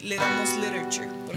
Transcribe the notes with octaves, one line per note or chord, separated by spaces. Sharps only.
G3 B3 F#4